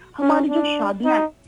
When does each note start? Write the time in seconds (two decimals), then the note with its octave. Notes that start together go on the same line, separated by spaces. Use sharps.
0.21 C#4
0.49 D4
1.05 D#4